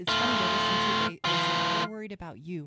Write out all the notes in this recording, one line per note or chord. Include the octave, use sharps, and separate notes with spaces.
A3 F4
E3 F4